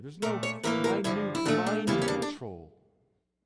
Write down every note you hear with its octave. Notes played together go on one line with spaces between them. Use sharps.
A#2 A3 A#4
C#5
A2 E3 A#3 A#4
A#4
G2 D3 F3 E4
E4
A#2 A3 D4
D4
E2 C#3 G3 A#3 E4
C#4
D4
D4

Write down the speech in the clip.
There's no minute mind control.